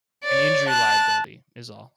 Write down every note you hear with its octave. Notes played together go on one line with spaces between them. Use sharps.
C#5 D5
A5 F#6